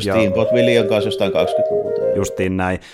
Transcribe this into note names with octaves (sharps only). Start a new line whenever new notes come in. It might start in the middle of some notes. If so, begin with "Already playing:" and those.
C#5
C5
D#5
C#5
G4
G4
G4
A#4
F5
D#5
G#4
A#4
C5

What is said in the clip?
Niin, no Steamboat William kanssa jostain 20-luvulta. Joo. Justiin näin.